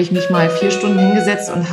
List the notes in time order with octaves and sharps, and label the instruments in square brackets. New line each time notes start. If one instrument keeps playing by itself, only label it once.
[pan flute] C#5
[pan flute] B4 [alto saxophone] D#5
[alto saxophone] F#4
F#5
F3